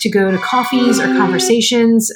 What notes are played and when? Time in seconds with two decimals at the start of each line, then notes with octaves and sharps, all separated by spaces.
0.23 F#5 B5 C#6 D6
0.69 C4 G4 F6 F#6
1.09 F#4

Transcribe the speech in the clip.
to go to coffees or conversations,